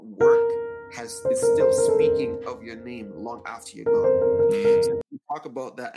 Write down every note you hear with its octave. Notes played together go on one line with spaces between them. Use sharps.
A#4
C5
A#4
C5
A#4
A4
A#4
A#4
C5
A#4
A#4
A#4